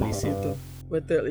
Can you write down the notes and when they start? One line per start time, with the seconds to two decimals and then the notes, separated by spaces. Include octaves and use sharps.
0.01 F2
0.12 G2
0.23 G2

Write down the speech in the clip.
Malaysia. Betul. Betul.